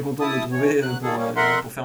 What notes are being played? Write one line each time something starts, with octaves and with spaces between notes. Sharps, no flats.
E4 A5 D#6
B2 E3 C#5
F#3 F#6
D#3 A#3 G#4 A4
G3 A#3 C#4
F2 A#4 E5 F#5 C6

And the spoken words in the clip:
contents de le trouver euh, pour, euh, pour faire